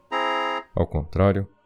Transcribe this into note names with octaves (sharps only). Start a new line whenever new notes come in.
C4 E4 G#4 A#5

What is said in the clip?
Ao contrário,